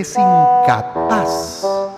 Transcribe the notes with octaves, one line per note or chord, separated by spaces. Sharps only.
B3
E2
G3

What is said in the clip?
es incapaz